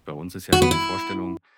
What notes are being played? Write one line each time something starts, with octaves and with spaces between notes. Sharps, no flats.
F#4
B3
E4